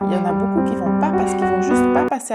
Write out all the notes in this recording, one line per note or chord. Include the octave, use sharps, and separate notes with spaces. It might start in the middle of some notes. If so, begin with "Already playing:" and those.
G3
G3
C4
G3
F#4
F#4
B3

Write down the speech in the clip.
il y en a beaucoup qui vont pas parce qu'ils vont juste pas passer